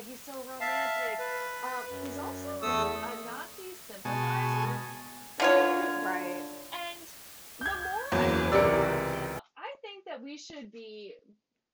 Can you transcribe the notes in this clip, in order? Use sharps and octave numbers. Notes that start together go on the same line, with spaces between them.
E5 F5 A5
B4
F#2
E2 A3 A4 D#6 E6
B2 G#3 G#5 A5 C#6
D3 F4 C#5
G6 G#6
F#1 E2 F#3 A#3
C#2 C3 E3 G4 A#4 D5 E6 C#7